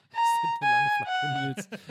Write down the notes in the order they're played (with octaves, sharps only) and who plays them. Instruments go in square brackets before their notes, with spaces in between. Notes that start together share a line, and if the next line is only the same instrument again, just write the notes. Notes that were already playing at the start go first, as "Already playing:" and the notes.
[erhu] A#5
G#5
F#5